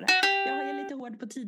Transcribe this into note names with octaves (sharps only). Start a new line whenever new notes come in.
F#4
G4